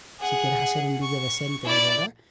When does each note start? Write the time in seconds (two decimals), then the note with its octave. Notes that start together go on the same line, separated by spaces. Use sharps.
0.20 G#4 F#5
1.02 C#6
1.65 E4 D5